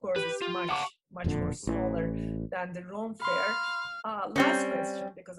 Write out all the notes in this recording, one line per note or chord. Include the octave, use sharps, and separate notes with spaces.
G4 B4
F4
F5 F#5 A5 C#6 D6 C#7
E1 F2 A#2 D3
A1 E3
F5 B5 C6
G3 C4 C#4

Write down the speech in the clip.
course it's much much more mm-hmm. smaller than the Rome fair. Uh, last question because